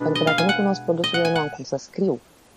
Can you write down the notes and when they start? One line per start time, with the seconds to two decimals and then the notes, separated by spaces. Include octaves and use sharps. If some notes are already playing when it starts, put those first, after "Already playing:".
Already playing: B2 G#3 D4 B4
0.15 D#5
0.27 F5
0.38 G#5
0.49 F#5
1.04 D#5
1.14 F#5
1.25 G#5
1.36 F#5